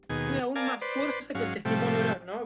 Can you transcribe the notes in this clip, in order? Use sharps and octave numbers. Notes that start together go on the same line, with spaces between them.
D#2 B2 G#4
A#4 D5 F5 G#5 A5
B4 C5 D5
G#2 F#3 C#4 F5
A2 C3 F3 G3 A3